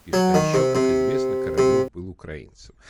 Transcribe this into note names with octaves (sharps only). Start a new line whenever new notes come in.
F#3
D#3
C3
C3
C3